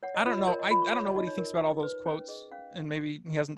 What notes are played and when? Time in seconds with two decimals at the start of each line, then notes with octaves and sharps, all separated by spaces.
0.03 C#5 F#5
0.14 D#5
0.26 F4 C#5
0.37 D#5
0.48 A#4 C#5
0.59 D#5
0.71 F4 B5
0.82 C#6
0.93 C#5 C#6
1.04 D#5
1.16 D#4 D#5
1.27 C#5
1.38 A#4
1.61 D#4
1.83 B4
2.06 C#4
2.28 G#4 D#5
2.52 C#4 F5